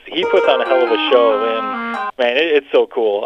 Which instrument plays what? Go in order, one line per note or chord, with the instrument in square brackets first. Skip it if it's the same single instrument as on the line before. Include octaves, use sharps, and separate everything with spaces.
[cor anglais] G#4 [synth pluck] A#4
[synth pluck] A#4
[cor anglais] G4 [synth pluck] C5
[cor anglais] F4 [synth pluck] G5
[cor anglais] D#4 [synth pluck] G#5
[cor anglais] C#4
C4
C4
A#3
[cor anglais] G#3 [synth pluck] G5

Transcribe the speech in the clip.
he puts on a hell of a show, and man, it, it's so cool.